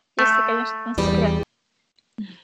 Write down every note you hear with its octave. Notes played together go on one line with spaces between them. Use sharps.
A3
E2 G3 G4